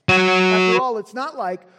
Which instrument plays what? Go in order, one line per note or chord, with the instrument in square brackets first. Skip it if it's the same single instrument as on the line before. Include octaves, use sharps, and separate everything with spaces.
[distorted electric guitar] F#4 C#5